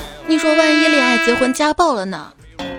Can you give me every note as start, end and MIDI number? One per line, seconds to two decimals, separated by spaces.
0.21 1.56 64